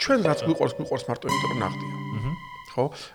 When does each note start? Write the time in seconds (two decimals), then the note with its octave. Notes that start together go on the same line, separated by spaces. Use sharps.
0.25 B4 C#5 D5
1.29 C#3 G3 D4 B5 C6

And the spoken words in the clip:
ჩვენ რაც გვიყვარს, გვიყვარს მარტო იმიტომ რომ ნაღდია. აჰა. ხო?